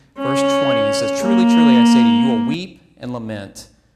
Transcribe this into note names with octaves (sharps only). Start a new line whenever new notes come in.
C#4
A#3